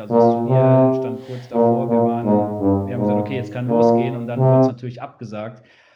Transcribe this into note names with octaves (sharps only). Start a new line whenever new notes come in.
A#2
C3
A#2
A#2
G#2
G2
G#2
A#2
C3